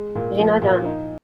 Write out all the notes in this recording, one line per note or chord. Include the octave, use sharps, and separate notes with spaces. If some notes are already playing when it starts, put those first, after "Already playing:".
Already playing: G#3
A#2
F3
A#2
D#4